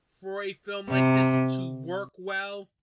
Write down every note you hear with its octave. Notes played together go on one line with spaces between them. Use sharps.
C3